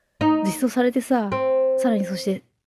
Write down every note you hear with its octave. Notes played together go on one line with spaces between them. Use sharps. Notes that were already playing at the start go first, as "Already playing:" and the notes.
D#4
C4